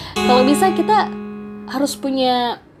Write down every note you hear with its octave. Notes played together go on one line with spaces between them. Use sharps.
G#3 F#4